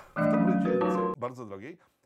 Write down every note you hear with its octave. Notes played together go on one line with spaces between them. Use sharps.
E3 G3 A3 D4 D5 D#5
F3 F#3 C#4
F#3
F#4 A#4 B4
F#3 D#4 F4 C#5 A5 D6
A#4 C6